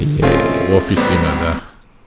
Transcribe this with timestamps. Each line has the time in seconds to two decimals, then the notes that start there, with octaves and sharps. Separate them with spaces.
0.22 G#3 A3 C4 C#4 F4
0.97 A1 G3 B3 C4